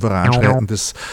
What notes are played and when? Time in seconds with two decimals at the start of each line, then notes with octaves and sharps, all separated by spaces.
0.24 B2
0.43 C3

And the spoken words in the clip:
Voranschreiten des,